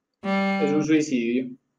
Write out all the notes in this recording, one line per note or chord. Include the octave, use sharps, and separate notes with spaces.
G3